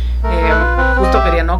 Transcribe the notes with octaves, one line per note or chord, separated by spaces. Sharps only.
A3 A#4
A3
B4
F4
C4 B4
C4
D#5
G4 E5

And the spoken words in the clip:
Eh, justo quería, ¿no?